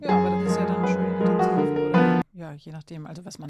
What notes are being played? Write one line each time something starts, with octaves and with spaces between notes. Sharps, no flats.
F#2 G#4
F3 G#3 A#4
F#2 B4
A#4
F3 G#3 A#4
F#4
D3 A#4
A#4
F3 B3 B4